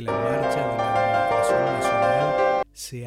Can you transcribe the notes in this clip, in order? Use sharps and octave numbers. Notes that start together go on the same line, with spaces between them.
D2 C3 G3 A#4 D5
C5 F5
D5 G5
C5 F5
C5 F5
A#4 D5
C2 C3 F3 G4 C5
C5 F5
D5 G5
C5 F5
C5 F5
G4 C5